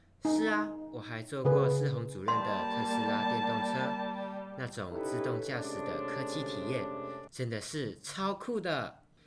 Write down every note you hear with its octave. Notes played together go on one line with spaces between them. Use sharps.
D#4
C#3 G#4 B4
G3 A#3 A5 C6
C#4 D#4 E4 G4 A4 B4
C3 G#3 A3 C#4 D4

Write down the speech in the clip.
是啊，我还做过世宏主任的特斯拉电动车，那种自动驾驶的科技体验真的是超酷的。